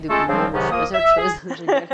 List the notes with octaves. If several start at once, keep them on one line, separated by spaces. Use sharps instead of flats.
G#3 A3 C#4 F4 A4
C#3 F3 G3 G#3 C4
G#2 C3 D#3 F#3 B3 C#4
F3 A#3 A#4 D#6
E5
G#4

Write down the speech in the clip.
documents. Moi je suis passée à autre chose